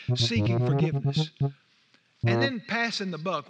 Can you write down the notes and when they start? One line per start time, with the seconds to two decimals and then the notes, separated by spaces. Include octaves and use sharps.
0.09 B2
0.20 A#2
0.36 G#2
0.46 A#2
0.58 B2
0.69 C#3
0.80 D#3
0.92 C#3
1.04 C#3
1.16 D#3
1.41 C#3
2.24 A#2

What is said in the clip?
seeking forgiveness and then passing the buck.